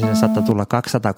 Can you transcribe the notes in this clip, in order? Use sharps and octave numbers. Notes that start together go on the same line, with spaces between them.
A3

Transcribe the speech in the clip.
Sinne saattaa tulla 200-300